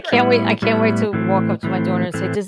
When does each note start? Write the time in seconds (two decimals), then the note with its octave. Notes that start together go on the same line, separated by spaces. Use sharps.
0.13 A2 G3 B3 E4
0.62 A2 G3 B3 E4
1.13 A2 E3 A3 C4
1.63 A2 E3 A3 C4
2.14 A2 E3 A3 C4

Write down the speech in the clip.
great." can't wait. I can't wait to walk up to my daughter and say, "Does